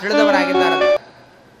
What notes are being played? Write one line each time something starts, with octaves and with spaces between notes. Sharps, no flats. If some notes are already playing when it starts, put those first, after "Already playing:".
D4
C#4
F#4
D5